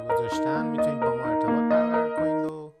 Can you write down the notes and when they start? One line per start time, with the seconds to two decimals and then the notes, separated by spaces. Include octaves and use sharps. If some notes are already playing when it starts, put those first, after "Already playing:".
Already playing: D#5
0.09 A#4
0.32 D#4
0.56 A#3
0.78 D#5
1.02 A#4
1.25 D#4
1.48 A#3
1.70 D#5
1.94 A#4
2.17 D#4